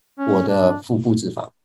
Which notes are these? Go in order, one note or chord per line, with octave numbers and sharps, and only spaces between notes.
C#4
D4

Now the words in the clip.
我的腹部脂肪。